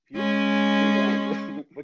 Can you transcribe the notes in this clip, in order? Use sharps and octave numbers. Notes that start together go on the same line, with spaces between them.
G#3 C#4